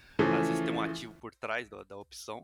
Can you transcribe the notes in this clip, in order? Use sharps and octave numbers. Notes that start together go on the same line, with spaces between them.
C#3 E3 F3 A3